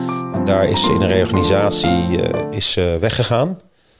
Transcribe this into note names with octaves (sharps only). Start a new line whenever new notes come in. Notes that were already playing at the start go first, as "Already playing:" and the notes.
Already playing: C3 F3 C4
D6
G2 F3 C4
A#5
A2 F3 A#3 C6
D3 F3 A3 D4 C6
A2 F3 C4 F5
D3 A3 D5